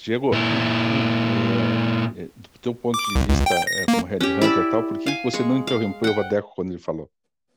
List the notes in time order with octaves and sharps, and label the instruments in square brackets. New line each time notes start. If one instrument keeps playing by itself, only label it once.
[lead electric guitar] A#2 E4
[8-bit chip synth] D6
C2
C#2
G5
A#6
A#3
[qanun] C#4 G4
E4 D5 E5 B5
F5 G#5
G#3 C#6
F5
F#5 G5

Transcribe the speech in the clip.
Diego, hum, hum. É, é, do teu ponto de vista é, como headhunter e tal, por que, que você não interrompeu o Vadeco quando ele falou?